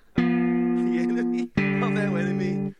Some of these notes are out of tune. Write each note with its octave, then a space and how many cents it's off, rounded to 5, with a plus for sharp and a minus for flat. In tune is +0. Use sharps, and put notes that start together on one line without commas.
F3 +0 B3 -35
D3 -30 G3 +0